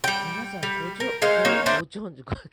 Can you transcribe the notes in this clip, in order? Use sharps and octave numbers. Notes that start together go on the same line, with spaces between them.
G3 G5
G3
A#4
G#3 D#4 C5 F5
A#3 D#4 C#5
D4 C5 E5